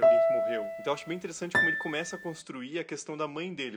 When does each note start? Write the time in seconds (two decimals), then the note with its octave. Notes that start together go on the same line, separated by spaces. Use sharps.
0.02 E5
1.55 A6